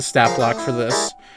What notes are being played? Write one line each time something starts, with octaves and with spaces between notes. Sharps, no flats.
C#3 F3 A#4 F5
A3 D#6
E4
G#3 E4 G4 A#4 C#5 D5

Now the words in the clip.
stat block for this.